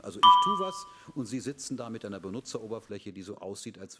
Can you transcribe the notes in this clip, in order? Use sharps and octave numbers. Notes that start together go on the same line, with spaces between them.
B5 D6 G7